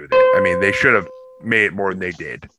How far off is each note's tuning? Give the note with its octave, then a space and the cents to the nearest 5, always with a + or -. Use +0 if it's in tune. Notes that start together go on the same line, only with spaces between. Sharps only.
C5 -30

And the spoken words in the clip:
with it. I mean, they should have made it more than they did,